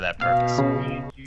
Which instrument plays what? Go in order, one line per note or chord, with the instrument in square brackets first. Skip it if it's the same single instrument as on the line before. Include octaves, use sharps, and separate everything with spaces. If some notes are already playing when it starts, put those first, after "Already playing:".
[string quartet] B2 [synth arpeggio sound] F5
[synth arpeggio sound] C#3